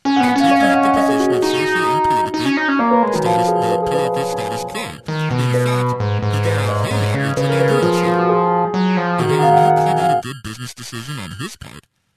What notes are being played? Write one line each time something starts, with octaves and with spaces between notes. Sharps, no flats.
C#4 G#5
F#5
B3
F#5
C#4 F5
C#5
D#5
F#5
F#5
D#5
G#4
F#4
F#4
D#4 F#4
D#4
C#4
D#4
C#4
A#3 C#5
B4
G#3 A#4
D#3 F#4
F3 F4
F4
G#4
A#4
B4
G#4
B4
C#5
G#5
G#5
G#5
D#3
B2
B4
G#2
G#2
B4
C#5
D#5
C#5
G#2
C#3
C#3 B4
A#4
B4
G#4
F3 F4
F4
F#4
G#4
F#3
F3
D#3 F#4
G#4
F#5
F5
F#5
F#5
G#5
F#5
F5